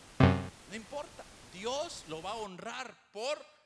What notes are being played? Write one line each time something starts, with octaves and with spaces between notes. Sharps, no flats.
F#2 C3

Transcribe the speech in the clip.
No importa. Dios lo va a honrar por